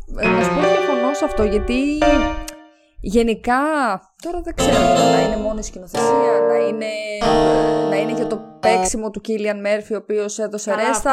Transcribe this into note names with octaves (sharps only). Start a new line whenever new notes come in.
B1 F#3 D#7
F3
F#4 G4 D5
D#4 D5 F5
A#1 C4 A4 C#5 G5 B5
A3 B3 F4 C#5 F5
E3 C4 A4 A#4 D5 F5
D3 A#3
D#3 A3 A#3
F#3